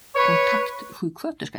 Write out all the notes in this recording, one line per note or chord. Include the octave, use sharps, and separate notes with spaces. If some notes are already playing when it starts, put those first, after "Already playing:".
B4 C#5